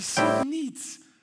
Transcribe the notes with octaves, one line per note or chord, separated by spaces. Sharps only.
A2 G3 C4 E4 G5